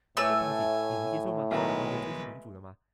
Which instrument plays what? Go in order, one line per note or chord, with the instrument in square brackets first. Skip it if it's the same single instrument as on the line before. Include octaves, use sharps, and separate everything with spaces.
[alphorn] A2 [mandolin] A3 E6 [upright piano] B4 C#5 D6 [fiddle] G#5
[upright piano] B1 D#3 A#5 [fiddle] G#3 B4